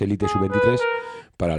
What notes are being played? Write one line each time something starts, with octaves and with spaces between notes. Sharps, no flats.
G#4
B4
A#4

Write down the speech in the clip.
élite sub-23 para